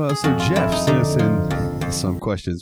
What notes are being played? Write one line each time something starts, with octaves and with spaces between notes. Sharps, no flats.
G#4
F2 F#4
F4
F2 E4
D#4
D3 D#4
F3
F2
F2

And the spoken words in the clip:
Uh, so Jeff sent us in some questions.